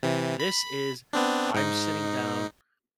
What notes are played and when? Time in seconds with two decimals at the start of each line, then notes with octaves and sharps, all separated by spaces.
0.03 C3 E3
0.40 B5
1.13 B3 C4 D4
1.54 G#2 D#4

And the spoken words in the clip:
This is I'm sitting down